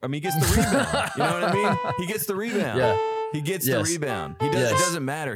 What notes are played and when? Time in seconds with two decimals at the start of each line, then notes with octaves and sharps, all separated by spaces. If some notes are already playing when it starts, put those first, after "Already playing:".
0.25 G5
0.57 F5
0.89 E5
1.21 D5
1.53 B4
2.80 A4
4.08 G4
4.40 A4
4.72 C5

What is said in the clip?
I mean, he gets the rebound. you know what I mean? He gets the rebound. Yeah. He gets Yes. the rebound. He does. Yes. It doesn't matter.